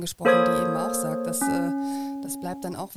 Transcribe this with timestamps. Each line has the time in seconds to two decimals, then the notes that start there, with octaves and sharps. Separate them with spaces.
0.25 A#3 A4 C5 C#5 D#6 G#6
1.41 C#4